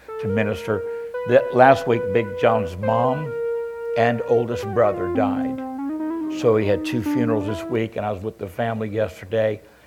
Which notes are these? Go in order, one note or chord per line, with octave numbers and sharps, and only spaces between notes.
A4
A#4
B4
C5
B4
A#4
B4
G4
F#4
F#4
F4
C4
C4
C4
C#4
D#4
D#4
E4
D#4
D4
D4
E4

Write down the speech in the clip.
to minister. That last week, Big John's mom and oldest brother died. So he had two funerals this week, and I was with the family yesterday,